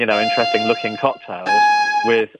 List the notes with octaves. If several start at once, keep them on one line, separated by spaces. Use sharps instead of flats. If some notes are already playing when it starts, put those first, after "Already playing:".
F5
G#5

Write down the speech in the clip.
you know interesting looking cocktails with